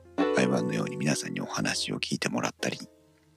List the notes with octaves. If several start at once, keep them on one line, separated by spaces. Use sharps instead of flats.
D4 F#4 G#4 A4 B4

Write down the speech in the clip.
毎晩のように皆さんにお話を聞いてもらったり